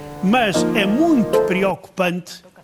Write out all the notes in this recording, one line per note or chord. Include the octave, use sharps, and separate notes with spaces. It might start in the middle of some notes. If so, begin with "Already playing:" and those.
Already playing: D3
F3 A#3 D#4
A4 C5